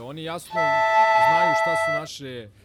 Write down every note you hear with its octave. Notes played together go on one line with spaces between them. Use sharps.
E5 A5